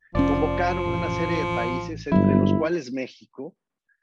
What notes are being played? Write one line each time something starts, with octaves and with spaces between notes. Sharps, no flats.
F1 F3 C#4 D5
A1
G1 G2 F#3 E4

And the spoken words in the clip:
convocaron una serie de países, entre los cuales México,